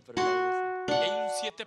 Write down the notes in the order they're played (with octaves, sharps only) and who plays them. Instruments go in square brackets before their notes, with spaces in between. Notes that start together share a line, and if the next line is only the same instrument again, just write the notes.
[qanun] F#4 C6
D4 F#5